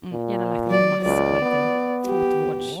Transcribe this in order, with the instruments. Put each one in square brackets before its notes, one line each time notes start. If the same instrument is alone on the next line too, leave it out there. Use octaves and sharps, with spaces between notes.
[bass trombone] A#2
[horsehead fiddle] F#3 D5
[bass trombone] C#2 [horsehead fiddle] D5
[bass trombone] B3
[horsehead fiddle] G4